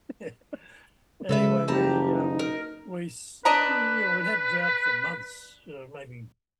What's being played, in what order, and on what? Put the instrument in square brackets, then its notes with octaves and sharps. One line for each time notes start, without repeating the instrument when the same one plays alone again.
[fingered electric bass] C#3 [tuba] G#3 [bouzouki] A4 B4 E5
[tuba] F#1 [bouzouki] G3 A5 A#5 [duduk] G4
[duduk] D#4
[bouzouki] A#4
[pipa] D4 D#5 A#5 [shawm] B4